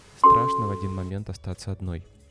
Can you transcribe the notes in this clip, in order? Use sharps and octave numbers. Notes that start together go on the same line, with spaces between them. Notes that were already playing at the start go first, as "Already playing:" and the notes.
C#4 F#4 A4 C6